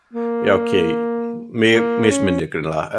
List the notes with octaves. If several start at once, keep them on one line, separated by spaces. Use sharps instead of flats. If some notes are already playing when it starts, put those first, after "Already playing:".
A#3
A#3
C#4